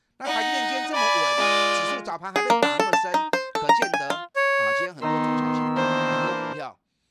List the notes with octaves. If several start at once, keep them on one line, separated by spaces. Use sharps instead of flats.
D#4 F#5
D5 G#5 B5
G#3 F4
G#4
A#3
D4
A4
A5
D#4
C5
A4
A#5
G5
G#5
F4
C#5
D#3 B3 D#4 C6 E6
E3 A#3 D4 C5